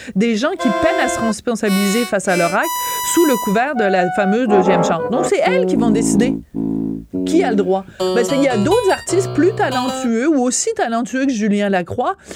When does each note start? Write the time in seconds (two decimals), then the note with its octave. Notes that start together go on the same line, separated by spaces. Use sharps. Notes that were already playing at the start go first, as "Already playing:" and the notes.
0.60 E4 F4 C5
1.66 F#4
2.27 D4
2.63 B5
3.76 F#5
4.48 G2 G#3 B3 C#4 F4 F#4
4.63 G3 G#3 A#3 C4 C#4 A4
4.97 G#2 D3 B4
5.12 D2 D#3 B3 C4 G4
5.47 F#3
5.75 A1
6.55 A1
7.14 F#2
8.00 F#3
8.29 E3
8.51 B2
8.71 B4
8.90 A#5
9.09 B1
9.72 B3
9.88 C4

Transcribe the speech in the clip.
des gens qui peinent à se responsabiliser face à leur acte sous le couvert de la fameuse deuxième chance? Donc, c'est elles qui vont décider. Qui a le droit? Ben, il y a d'autres artistes plus talentueux ou aussi talentueux que Julien Lacroix,